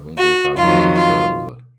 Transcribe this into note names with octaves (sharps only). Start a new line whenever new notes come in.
F#4
F2 D#3 F#3 F4
F4